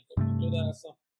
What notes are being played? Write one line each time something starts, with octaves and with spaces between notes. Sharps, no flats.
G2 C3 A3